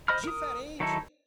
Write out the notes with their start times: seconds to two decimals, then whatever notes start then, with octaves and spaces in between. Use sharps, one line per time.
0.08 C5 D#5 B5 F6
0.24 A#4 D#6
0.80 D#3 F#3 D#4 E4 A4